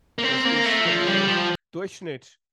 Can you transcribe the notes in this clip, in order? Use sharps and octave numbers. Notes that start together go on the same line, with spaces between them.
A#3
C4
A#3
A3
F3
G3
F3